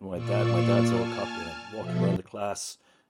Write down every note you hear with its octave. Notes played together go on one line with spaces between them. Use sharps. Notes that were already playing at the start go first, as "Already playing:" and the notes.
A#2 F4 D5 C#6 E6
G#5 A5 F6
B2 F3 A4 E5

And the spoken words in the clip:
And my dad, my dad's old copy, and I'm walking around the class,